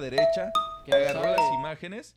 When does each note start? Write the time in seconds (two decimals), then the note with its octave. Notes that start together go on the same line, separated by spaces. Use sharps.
0.18 E5
0.55 D#6
0.92 C#5
1.09 E7
1.24 E5
1.38 A#5